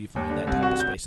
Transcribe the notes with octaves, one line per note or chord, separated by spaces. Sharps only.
D#2
D3
C2
F#4
G6